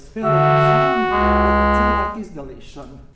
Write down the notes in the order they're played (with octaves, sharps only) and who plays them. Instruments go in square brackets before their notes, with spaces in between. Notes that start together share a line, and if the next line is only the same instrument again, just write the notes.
[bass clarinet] D3 [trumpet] F#4 [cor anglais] E5
[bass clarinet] C#2 [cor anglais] G#3